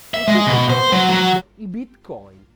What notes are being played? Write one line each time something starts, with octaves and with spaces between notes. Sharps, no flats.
E5
G#3
B2
C5
F#3
F#3